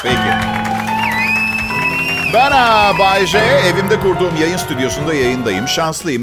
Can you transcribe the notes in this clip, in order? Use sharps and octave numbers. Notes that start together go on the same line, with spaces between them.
A2 F3 F#5
G5
G#5
G5
A5
A#5
A5
F2 C3 E3 B5
A#5
A#5
B5
F#2 C#3 F3 F5
F5
F#5
F5
E5
G2 D3 F3
F5
F#5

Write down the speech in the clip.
Peki. Ben Bay J, evimde kurduğum yayın stüdyosunda yayındayım. Şanslıyım,